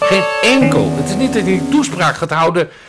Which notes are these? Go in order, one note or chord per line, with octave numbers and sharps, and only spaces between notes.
A4 C#5 D5 A5
E2 D#3 C4 C#4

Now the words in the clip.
Geen enkel. Het is niet dat hij toespraak gaat houden